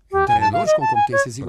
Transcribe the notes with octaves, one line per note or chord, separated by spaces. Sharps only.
G4
G#5
A5
F5
D#5
A5
G#5
C#5